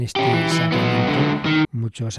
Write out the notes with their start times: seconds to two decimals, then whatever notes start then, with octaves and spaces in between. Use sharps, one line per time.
0.16 C#4 G4
0.33 E3
0.52 E3
0.72 F#3 B3
1.07 C#2 D3
1.45 D#3